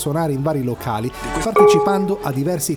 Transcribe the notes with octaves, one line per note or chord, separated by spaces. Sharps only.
G#4 G#5